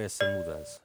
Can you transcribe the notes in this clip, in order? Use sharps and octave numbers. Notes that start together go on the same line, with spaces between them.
D5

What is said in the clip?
essa mudança?